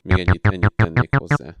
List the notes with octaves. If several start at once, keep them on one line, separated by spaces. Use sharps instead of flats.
F#2
F#2
G#2
G#2
A2
B2
C#3
D3